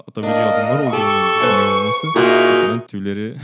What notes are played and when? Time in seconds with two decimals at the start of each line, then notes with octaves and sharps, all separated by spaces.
0.23 A#3 D4 D#5
0.93 G4 A4 C#6
1.40 B4 C5 G#5
2.16 A#2 D#4 E4 F#4 G#4